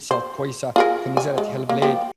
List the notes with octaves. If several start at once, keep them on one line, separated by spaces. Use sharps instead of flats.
C5
F4 G#4 A#4
G#5
G#3
A#3
F3 A#3 G4